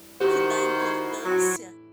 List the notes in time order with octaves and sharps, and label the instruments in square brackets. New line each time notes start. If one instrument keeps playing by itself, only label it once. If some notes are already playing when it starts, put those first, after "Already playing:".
[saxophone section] D#3 F#4 C5 [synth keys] G4
[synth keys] B5 G#6 C7
[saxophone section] F#3 [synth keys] C6